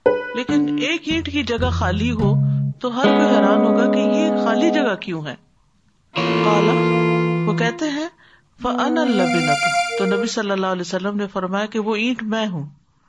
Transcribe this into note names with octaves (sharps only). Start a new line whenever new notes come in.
B4
D3
F2
F2 E3
C#3 G#3
G#3 B3 C#4
E3 A#3 F4 A4 C#5
B3
F5 D7
A#4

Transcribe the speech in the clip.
لیکن ایک اینٹ کی جگہ خالی ہو تو ہر کوئی حیران ہوگا کہ یہ خالی جگہ کیوں ہے کالا وہ کہتے ہیں ان الب تو نبی صلی اللہ علیہ وسلم نے فرمایا کہ وہ اینٹ میں ہوں